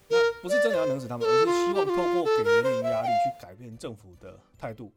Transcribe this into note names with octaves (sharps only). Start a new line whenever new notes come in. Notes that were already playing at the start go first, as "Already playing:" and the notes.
A#4
D5
D5
C5
A#4
A4
F4
G4
G4
F4
A4
A#4
C5
E5
G5
F5